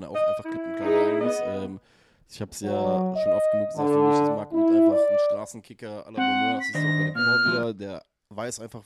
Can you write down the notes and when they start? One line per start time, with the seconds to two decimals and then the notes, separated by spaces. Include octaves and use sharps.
0.15 D#5
0.45 E4
0.82 D#4 G#4
1.21 B3 D#5
2.64 F#3
3.17 D#5
3.77 D3
4.53 E4
4.92 D5
6.17 C4 F#5
6.60 B6
6.75 D#3 D4 C5 A#6
7.15 A#2 B3 F6
7.45 A2 C#3 F3